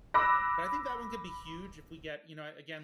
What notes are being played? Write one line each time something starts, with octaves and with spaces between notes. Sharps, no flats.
B5 D6 E6 F#6 A#6